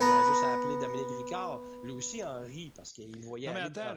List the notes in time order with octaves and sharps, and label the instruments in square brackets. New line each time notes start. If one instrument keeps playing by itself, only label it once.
[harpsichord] B3 A#5